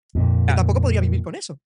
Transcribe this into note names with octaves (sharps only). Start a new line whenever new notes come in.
F2 A#2